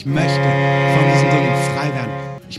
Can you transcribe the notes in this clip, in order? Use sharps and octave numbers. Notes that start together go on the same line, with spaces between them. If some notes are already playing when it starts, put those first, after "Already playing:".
C#3 F3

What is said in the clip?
ich möchte von diesen Dingen frei werden. Ich